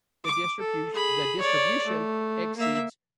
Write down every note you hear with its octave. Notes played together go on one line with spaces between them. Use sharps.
D6
A4
G#4 B5
C#5 D5
A3
A#3 E5